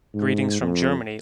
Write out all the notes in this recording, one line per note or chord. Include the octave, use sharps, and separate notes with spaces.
G#2
F2